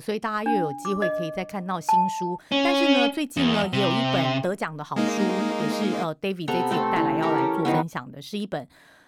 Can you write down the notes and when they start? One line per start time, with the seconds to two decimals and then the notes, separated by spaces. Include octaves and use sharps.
0.46 D4
0.85 D6
1.02 D#5
1.89 A5
2.52 C#4
3.37 E2
3.73 C3
4.96 G#3 A#3 D#4
6.48 C3 B3 A4 A#5
6.71 A3 C4 A4
6.96 E3
7.22 G4 A4 A#4
7.38 C#4
7.65 D#3 E3 B3